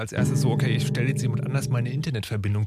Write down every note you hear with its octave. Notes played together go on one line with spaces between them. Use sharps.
B2 D3 G3 G#3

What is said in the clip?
als erstes so, okay, ich stelle jetzt jemand anders meine Internetverbindung